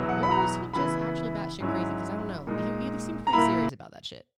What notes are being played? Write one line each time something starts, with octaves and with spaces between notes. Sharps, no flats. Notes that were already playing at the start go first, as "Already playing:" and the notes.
Already playing: E2 B2 F#3 B3 E4
F#5
B5
A#5
C#3 E3 B3 E4 B5
G#2 F#3 C#4 E4
A#2 G#3 D#4
A#5
A#2 A#3 E4 B5